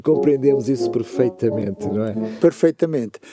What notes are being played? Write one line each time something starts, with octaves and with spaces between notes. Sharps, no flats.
F#3 C#4 F4 G#4
G#3 C#4 G#4
A2 G#3 B3 F4
F#3 C#4 F#4
A2 G#3 D4
F#2 D3 G#3
A2 F3 A3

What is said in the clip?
Compreendemos isso perfeitamente, não é? Perfeitamente.